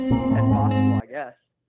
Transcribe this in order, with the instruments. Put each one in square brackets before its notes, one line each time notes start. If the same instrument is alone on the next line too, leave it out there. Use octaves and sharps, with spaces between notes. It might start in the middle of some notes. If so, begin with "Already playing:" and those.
Already playing: [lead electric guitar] C4
[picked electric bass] A#2 A#3
A2 A3
G#2 G#3
[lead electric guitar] C4